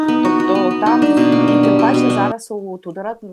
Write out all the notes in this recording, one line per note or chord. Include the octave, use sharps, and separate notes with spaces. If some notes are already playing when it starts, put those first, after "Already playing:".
Already playing: D#4
B3
F#4
F#4
B3
B3
D#4
D4
B2
A#3
D4
G3
B2
B2
D4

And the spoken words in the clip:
Тобто там і тим паче зараз у Тудора